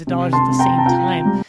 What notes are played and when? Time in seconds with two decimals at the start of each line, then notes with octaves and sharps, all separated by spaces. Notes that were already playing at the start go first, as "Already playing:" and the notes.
0.07 C3
0.33 A5 C6
0.47 C3
0.59 G5 A#5
0.78 A5
0.86 F4 G5 A#5
1.25 G3